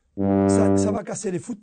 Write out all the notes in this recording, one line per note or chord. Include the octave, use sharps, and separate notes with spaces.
G2